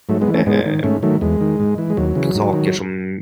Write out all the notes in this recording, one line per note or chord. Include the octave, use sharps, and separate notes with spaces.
G#2 F#3 A3
G#3 B3
E3
A3 C#4
G#2 G#3 B3
D#3
G#2 A3 C#4
D#3 F#3 A3
E2 G#3
D#3
G#2
E3
G#3
D#2 F#3
C#3 E3
G#2
D#3